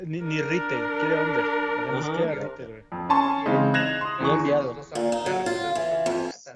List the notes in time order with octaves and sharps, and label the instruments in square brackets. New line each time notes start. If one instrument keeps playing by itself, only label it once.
[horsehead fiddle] D4 A#4
[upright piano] F2
C#4 G#5 A5 C6 C#6
C#3 E3 G#3 C4 D#4
F#6 G#6 A#6 E7 F7
C6 D#6
E2 G#4 C#6
[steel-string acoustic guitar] A#2
D#4
F#3
F4
E3
F2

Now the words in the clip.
ni, ni retail, quiere under. O sea, ni Ajá. siquiera retail, güey. Oye, Ya las enviado. recetas, no son, las recetas no son baratas.